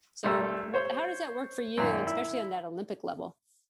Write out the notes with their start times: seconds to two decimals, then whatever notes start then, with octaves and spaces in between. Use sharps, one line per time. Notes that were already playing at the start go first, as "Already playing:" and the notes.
0.24 B1 G3 A3 A#4 E6
0.73 C5 C#5
1.77 F#2 A#2 D#3
2.07 E4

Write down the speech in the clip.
So, wh- how does that work for you, and especially on that Olympic level?